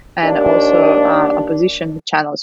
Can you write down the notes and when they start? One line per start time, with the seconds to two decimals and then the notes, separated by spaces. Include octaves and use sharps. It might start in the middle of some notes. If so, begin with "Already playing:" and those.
0.24 D#2 D4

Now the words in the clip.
and also uh, opposition channels.